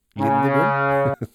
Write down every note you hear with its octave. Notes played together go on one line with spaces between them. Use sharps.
C#3